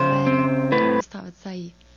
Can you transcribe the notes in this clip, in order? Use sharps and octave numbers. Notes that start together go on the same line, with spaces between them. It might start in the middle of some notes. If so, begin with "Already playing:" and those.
Already playing: C#3 C5
C4
A2 B4